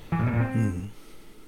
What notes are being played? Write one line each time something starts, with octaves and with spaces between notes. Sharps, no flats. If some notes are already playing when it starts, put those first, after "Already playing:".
E3
A2
B2
A#2
C4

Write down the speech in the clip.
Mm.